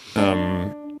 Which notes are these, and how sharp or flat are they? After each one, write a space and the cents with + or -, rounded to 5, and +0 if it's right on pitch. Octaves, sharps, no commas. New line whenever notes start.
D4 +10